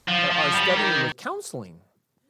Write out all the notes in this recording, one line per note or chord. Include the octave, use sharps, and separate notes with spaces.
F3
F3
G3
D#3